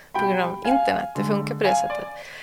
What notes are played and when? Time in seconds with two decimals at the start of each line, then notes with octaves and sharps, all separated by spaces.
0.14 B2 G3 G5 B5
0.65 F5 G#5
1.15 D3 G#3
1.64 F5 G#5
1.90 D5